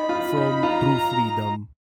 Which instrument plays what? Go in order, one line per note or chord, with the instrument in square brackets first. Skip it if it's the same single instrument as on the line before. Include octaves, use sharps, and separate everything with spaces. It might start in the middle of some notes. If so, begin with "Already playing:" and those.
Already playing: [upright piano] D#4 [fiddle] B5
[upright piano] F4
D#4
[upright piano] F4 [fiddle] A#5